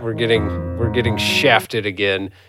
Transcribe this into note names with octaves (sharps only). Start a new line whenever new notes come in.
D#3
F2
F2
G#2
G#2
F#3